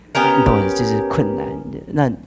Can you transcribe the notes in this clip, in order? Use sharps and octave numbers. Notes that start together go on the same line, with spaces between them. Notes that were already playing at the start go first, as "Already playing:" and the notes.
B3 C#4 G4 A#4